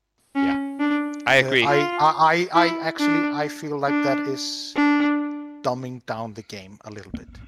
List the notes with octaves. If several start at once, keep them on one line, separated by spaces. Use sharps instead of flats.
C#4
D4
F4
E4
D4
D4
D4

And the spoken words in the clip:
Yeah, I Uh, agree. I, I, I I actually I feel like that is dumbing down the game a little bit.